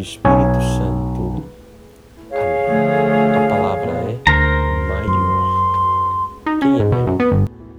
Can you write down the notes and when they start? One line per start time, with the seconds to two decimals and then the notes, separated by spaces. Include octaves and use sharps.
0.25 B1 C#5 G#5
2.31 G#4 C#5 F5
2.62 D3 F3 A3
3.82 A#2 B3
4.27 D2 A#4 C5 A#5
5.08 F#2 C6
6.46 D#4
6.62 C#4
6.80 G#2
6.92 B2
7.07 F#2
7.20 B3
7.32 G1